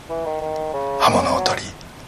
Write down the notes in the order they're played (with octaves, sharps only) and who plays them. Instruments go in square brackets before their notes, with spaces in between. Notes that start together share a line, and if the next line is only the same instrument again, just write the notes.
[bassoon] E3
D#3
D#3
C#3
D#3
C#4
F#3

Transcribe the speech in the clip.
刃物を取